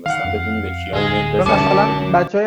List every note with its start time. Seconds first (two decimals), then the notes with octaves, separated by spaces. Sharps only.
0.06 D#3 F5 F#5
0.24 F2
0.93 D1 G#3 G#4
1.46 B1 F#2 D3 G#3 A5 D6 C#7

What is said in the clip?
مثلا بدونی به کیا ایمیل بزنی. مثلا بچه‌ای